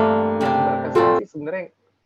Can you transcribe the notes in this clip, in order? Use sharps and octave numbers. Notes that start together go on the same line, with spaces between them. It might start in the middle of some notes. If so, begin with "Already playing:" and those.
Already playing: G2 E3 A3 A#3 C4 D4
C3 G3 D4
A#2 A3 C4 F4 A4